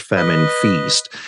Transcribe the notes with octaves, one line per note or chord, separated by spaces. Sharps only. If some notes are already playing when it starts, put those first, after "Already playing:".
B4 D#5